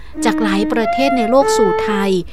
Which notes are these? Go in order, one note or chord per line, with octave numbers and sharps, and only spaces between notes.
D#4
F5
A4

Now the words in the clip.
จากหลายประเทศในโลกสู่ไทย